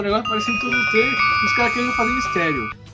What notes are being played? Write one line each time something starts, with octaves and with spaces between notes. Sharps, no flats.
D#6 F7
D#7
F#6 D7
C#7
D6 C#7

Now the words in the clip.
o negócio parecendo todo trem, e os caras querendo fazer em estéreo.